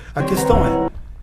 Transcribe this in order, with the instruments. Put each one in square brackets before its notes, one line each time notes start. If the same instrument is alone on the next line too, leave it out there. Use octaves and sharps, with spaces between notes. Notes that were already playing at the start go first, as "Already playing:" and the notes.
[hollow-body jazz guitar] D#3 C4 C#5 [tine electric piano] G3 G5 C6
[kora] B3 A#4 [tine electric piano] B4 A#5
[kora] G#3 C#4 [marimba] E4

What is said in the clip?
A questão é: